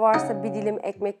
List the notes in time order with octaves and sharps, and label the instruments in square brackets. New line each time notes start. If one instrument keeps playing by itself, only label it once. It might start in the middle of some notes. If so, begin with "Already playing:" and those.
[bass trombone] C#3 [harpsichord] D#4 F#5